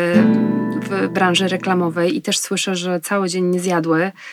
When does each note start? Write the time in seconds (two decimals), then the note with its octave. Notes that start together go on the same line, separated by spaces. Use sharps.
0.13 B2 D#3 E3 G3 A3